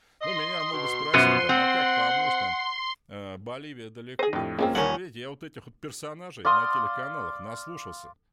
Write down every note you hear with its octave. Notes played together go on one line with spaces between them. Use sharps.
D#5 C6
B2
F#2 B2 F3 B3 F#6 C#7 D#7
C4 F#5
G#4 C5 A#6 D#7
F2 A2 D3 G4
C#3 G#3 A#3 C4 C#4 F4
D#2 F3 G3 C#4 A#4 F#5
D5 F5 C6 D#6